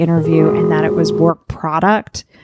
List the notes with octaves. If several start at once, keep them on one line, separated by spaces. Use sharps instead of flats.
A#2 A#4
G#4
F#4
G#3 G#4
A#2
A#2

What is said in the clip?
interview and that it was work product,